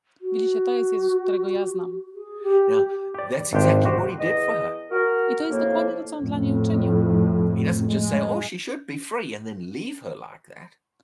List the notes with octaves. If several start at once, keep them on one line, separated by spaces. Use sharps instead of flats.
F#4
G#4
G4
G4 D5
G#1 D4 G4 C5 G5
F#4 G4 C5
E2 D#5
F#4 A#4
F2 A2 A#3
F2 A2
G#3